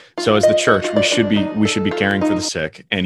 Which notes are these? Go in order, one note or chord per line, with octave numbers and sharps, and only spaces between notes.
F4
D#5
F#4
F4
D5
D4
D#4
A4
F4
D#4